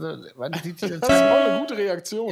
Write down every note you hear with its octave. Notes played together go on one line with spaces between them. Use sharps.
C#4 E5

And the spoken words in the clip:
so, man sieht sich Das ist auch eine gute Reaktion.